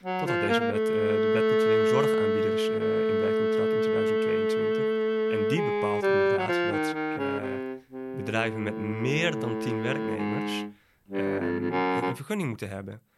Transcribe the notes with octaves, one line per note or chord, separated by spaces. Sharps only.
F#3
F3
A#3
A#3
A3
A3
G#3
G3
F#3
F3
D#3
D#3
C#3
C3
C3
A2
G#2
G2
F2
F2
F#2
F#2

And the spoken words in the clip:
totdat deze wet, uh, de wet toetreding zorgaanbieders uh, in werking trad in 2022. En die bepaalt inderdaad dat bedrijven met meer dan 10 werknemers um, een vergunning moeten hebben.